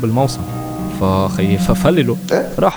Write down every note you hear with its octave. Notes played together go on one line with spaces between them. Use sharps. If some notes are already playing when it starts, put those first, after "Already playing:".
Already playing: D#3
C2 B2 G3 A#3 D#4
C2 B2 G3 A#3 D#4
D2 C#3 F#3
D2 C#3 F#3
C#3 F3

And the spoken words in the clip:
بالموسم. فخي ففلله إيه؟ راح